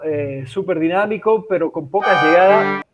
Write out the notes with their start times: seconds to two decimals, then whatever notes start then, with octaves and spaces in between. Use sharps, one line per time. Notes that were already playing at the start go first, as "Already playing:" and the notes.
2.02 G#4 B4 D5 D#5 F#5 G5
2.48 D3 G3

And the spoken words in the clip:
Eh, Súper dinámico, pero con poca llegada,